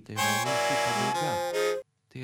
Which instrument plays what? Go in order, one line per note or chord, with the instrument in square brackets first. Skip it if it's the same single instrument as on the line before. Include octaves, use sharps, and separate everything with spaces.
[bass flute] G#3 [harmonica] C5 C#5 G5 [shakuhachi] G#5
[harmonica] F#3 A#3 E4 [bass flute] D5
[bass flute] G#3
[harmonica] F3 [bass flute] C5
[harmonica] F3 D#4 [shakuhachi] G#4